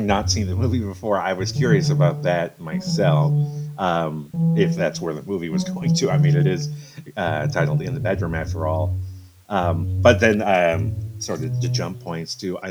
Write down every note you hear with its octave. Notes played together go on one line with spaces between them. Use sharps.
E2
F#2
A2
D3
E3
D3
D3
F#3
E3
D3
E3
F#3
E3
D3
A2
D3
D3
D3
B2
A2
F#2
E2
F#2
F#2
F#2
A2
B2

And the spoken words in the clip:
not seen the movie before. I was curious about that myself. Um, if that's where the movie was going to. I mean, it is uh, titled "In the Bedroom" after all. Um, but then, um, sort of the jump points too. I